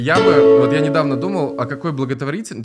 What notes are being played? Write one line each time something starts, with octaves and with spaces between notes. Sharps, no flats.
C#4 E4 A4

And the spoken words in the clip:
я бы, вот я недавно думал, о какой благотворительности,